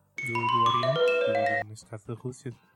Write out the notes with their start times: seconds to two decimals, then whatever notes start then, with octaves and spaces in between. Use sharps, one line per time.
0.18 C#7
0.35 B5
0.49 C6
0.66 D6
0.83 E5
0.96 B4
1.08 E7
1.21 C#5
1.35 F5
1.46 A#6